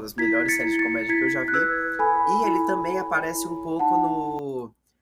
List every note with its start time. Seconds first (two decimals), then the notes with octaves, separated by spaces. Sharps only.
0.18 E4 G#6 B6
0.48 A6 C#7
0.64 E4
0.79 A6 C#7
1.09 E4 G#6 B6
1.48 F#6
1.54 B4 E6 G#6
1.99 A4 G#5 B5
2.44 E4
2.90 C#5
3.35 E4
3.79 D#4 F#5 A5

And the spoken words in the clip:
das melhores séries de comédia que eu já vi. E ele também aparece um pouco no